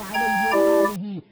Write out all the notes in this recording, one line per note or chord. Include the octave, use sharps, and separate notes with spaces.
G5 A#5 G#6
E4 G4 D5